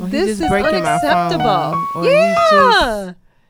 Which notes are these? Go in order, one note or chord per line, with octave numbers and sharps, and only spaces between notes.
F#5
D#5
F5
F5
F#5
C#6
D#6
D#6